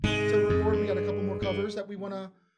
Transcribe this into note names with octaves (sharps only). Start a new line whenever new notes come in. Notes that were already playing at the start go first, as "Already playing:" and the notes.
G#2 C3 G#3
F2 G#2
G2
G2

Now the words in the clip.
to record. We got a couple more covers that we want to